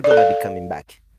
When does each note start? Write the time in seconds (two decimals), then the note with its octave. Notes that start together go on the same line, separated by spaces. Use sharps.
0.04 D5
0.11 A4
0.17 F5